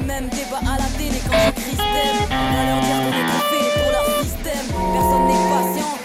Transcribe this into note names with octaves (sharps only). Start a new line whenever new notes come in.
D#1 C4
D1 F3 A3 C#4 E5
G#4
C3
E2
D5
F#3 F4 G#4 C5 E5 A#5